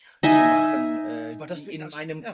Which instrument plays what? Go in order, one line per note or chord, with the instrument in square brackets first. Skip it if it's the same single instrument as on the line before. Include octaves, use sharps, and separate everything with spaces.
[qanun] D#4 E5 G#5